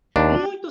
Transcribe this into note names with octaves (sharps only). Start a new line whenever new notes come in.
D#2 D4